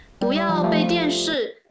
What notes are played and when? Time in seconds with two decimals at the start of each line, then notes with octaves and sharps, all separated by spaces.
0.21 G3
0.35 G3
0.49 F3
0.64 F3 A3